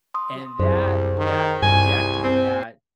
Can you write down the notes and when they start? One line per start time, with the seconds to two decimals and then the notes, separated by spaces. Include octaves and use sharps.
0.14 C6 D#6
0.60 C2 F#2 G#4 C5
1.17 D#3
1.63 C2 G2 G#5
2.23 C4